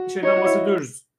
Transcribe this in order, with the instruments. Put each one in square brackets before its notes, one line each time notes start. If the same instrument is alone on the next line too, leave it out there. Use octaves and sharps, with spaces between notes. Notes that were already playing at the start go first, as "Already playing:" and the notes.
Already playing: [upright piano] F#4
[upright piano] D#4 [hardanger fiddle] C#5
[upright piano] F#4
E4